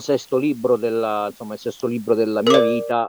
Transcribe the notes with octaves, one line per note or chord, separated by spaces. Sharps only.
A#4 D5 D6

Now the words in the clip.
sesto libro della, insomma, il sesto libro della mia vita,